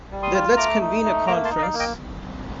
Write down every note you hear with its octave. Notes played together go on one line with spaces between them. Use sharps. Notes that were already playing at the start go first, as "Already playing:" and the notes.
G3
C6 D#6
F4
A3 A#5 D6
D#4
A3
A#3 A#5 D6
A5 C6
D#4
D#5
D5 F5
A#3
D#5 G5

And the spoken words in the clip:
that let's convene a conference